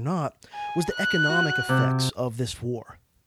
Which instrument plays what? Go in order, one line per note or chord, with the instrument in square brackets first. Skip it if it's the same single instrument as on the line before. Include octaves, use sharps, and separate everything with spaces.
[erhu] G#5
F#6
[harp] F#4
C3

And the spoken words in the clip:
not, was the economic effects of this war.